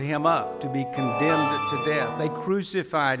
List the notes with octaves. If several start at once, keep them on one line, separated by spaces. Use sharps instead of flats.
F#2 A3 B3 F#4
G#3 C4 D4 D6 E7
G#2 A4 D5
B2 D#3 E3 A#3
G2 B3